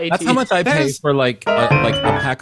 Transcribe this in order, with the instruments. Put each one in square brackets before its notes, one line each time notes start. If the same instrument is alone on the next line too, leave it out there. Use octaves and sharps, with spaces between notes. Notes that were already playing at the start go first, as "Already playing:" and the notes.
[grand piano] G#3 A#4 D#5 E5 F7
D5 D#5 G#5
G1 C5 D7 D#7
C#4 F#7
C2 G2 G3 A4 G#5
G#6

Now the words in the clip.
Yeah, That's 18 how much I That pay is- for like a like a pack